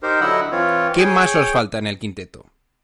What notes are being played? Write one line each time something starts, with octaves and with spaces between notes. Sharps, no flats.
D#4 G4 A#4 C5
D3 F#3 E4 D#5 F#5 E6
E3 C4 F4 C#5
G#4 C#5 G5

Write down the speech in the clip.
¿qué más os falta en el quinteto?